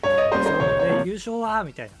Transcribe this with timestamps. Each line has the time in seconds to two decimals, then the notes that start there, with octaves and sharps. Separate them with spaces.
0.03 G2 C#5
0.18 D#5
0.32 G3 A#3 C#4 C5
0.46 C5
0.60 C#2 C#5
0.79 C#5
0.89 C3 F3 A#3